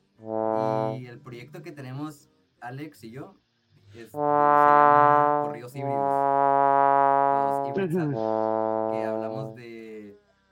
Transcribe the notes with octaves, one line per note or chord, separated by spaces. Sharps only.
A2
D3
C#3
A2